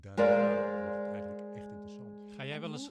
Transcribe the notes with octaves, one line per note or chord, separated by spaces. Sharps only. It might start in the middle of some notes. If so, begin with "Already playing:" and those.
G#3 A#4 C5 D5 F5